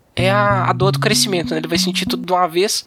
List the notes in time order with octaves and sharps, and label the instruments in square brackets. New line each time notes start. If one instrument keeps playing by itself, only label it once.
[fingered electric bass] B2
B2
C#3
B3
B3
F#3
B3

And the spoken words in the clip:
é a, a dor do crescimento, né? Ele vai sentir tudo de uma vez.